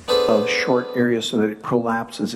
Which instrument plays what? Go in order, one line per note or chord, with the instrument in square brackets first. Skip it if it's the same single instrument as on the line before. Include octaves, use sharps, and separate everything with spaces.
[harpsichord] B3 D4 G#4 A4 B4 C5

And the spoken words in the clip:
uh, short area so that it prolapses.